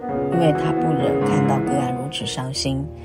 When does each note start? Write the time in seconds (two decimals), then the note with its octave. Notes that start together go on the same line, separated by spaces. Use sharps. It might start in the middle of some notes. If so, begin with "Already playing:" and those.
Already playing: B3
0.09 C#3
0.32 F#4
0.55 E3
0.77 B3
1.00 C#3
1.21 G#2
1.44 E3
1.66 B3